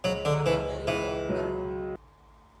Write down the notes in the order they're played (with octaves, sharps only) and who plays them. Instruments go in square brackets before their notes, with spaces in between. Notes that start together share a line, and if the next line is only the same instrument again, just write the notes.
[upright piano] C#2 [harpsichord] F#3
[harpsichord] D3
[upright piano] C#2 [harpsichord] E3
[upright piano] C#2 [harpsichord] E3
[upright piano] F#3